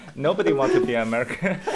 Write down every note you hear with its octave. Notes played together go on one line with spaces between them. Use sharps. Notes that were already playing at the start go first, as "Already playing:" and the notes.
G#4
F#4